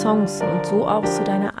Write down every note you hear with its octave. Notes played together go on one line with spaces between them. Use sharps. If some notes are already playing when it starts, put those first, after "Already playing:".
Already playing: D3 G3 D4 F4
D3 F3 D4 A#4 D5
D3 F3 D4 G4 A#4